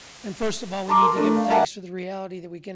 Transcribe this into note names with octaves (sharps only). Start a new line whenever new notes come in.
A5 A#5 C6 D6
A#4
A3 D4
F5
A#4 D5 E5 F#5 G#5 A5